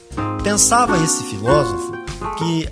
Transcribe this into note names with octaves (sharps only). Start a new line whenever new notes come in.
G#2 C4 D#5 F5
A#3 D4 F#4
F4 F#4 C5
G5
G#3 A3
A#4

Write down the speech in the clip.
Pensava esse filósofo que